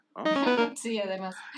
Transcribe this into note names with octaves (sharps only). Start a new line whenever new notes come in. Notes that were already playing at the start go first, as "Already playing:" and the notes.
D#4 D#5
C#4 C#5
B3 B4
A#3 A#4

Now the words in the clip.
¿no? sí, además.